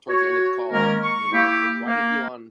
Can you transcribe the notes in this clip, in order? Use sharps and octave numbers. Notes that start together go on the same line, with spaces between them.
F#4 C#5
D#3 G#3 A#3 C#4 A#4
C#6
A#3 E4 G4
A#3